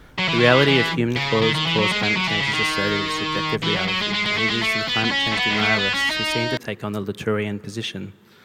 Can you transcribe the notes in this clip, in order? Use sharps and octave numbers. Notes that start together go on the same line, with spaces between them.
F#3
E3
D#3
E3
E3
C#3
D#3
D#3
E3
F#3
G#3
G#3
F#3
E3
C#3
D#3
E3
F#3
F#3
G#3
G#3
G#3
A3
G#3
A3
B3
B3
C#4
A3
B3
G#3
A3
B3
C#4
D#4